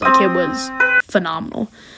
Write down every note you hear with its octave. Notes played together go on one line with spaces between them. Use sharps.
C4 D#6
B4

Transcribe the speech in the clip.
Like it was phenomenal.